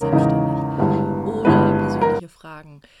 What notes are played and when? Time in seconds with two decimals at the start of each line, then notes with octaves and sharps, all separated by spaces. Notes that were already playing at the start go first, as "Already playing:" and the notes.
Already playing: E2 C#3 G#3 D#4 A#4 C#5
0.13 E2 C#3 G#3 D#4
0.78 G1 G2 E3 G#3 B3
1.45 G1 G2 E3 G#3 B3 B4
2.01 A#4